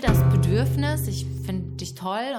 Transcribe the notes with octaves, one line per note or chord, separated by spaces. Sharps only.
E2 C3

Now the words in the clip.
das Bedürfnis, ich finde dich toll